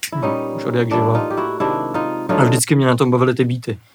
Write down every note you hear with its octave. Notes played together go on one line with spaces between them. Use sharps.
E4
A#2 G3 B3 C#4 D#4
A2 E3 G3 A#3 D4 E4
D#4 F4
G4
E4 F#4
C3 D#3 G#3 D4 E4
D#4 F4
D3 F#3 A3 D#4 F4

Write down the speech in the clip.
Hm. už od jak živa. A vždycky mě na tom bavily ty beaty.